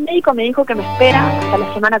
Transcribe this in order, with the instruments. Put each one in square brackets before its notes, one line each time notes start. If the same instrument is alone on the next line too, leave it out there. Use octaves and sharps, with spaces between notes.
[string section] G2 D4 E5
[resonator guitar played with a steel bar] D#3 C#4
G3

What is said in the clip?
médico me dijo que me espera hasta la semana